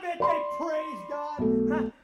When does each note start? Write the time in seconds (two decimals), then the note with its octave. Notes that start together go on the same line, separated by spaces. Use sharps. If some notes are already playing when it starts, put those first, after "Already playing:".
0.20 D5 B5 C6
1.39 B1 A3